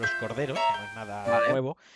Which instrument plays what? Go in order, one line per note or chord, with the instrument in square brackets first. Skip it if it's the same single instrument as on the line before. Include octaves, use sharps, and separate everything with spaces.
[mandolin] F4 E5 G6
C#5 E5 A#5
G5
[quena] D5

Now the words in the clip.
los Corderos, que no es nada Vale. nuevo,